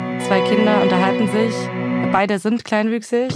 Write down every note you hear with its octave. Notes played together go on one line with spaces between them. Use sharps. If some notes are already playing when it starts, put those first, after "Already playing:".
Already playing: B2 F#3
B4
B2 F#3